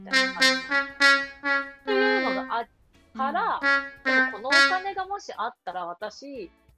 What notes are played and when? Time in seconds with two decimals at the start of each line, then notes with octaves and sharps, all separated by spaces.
0.12 C4
0.41 C4
0.70 C#4
1.00 C#4
1.44 C#4
1.87 C4
3.63 C#4
4.06 C4
4.51 C#4